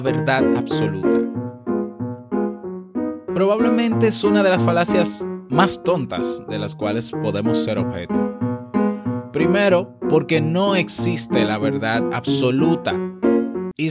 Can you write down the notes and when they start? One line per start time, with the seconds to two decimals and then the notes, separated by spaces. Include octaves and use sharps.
0.07 D#3
0.38 A#3 C#4 F4
0.71 D#3
1.03 A#3 C#4 F4
1.35 B2
1.67 G#3 B3 F4
1.99 B2
2.32 G#3 B3 F4
2.63 F#3
2.95 B3 D#4
3.28 F#3
3.59 B3 D#4
3.91 A#2
4.24 G#3 D#4
4.56 A#2
4.88 G#3 D#4
5.20 F#3
5.52 B3 F4
5.85 F#3
6.17 B3 F4
6.48 D#3
6.81 A#3 D#4
7.13 D#3
7.45 A#3 D#4
7.77 B2
8.09 G#3 B3
8.41 B2
8.74 G#3 B3
9.05 B2
9.38 F#3 B3 F4
9.70 B2
10.02 F#3 B3 F4
10.34 A#2
10.66 F3 G#3 D#4
10.98 A#2
11.30 F3 G#3 D#4
11.62 C#3
11.94 F3 B3
12.27 C#3
12.59 F3 B3
12.91 F#3
13.23 A#3 C#4 F4
13.54 F#3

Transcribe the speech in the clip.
verdad absoluta. Probablemente es una de las falacias más tontas de las cuales podemos ser objeto. Primero, porque no existe la verdad absoluta. Y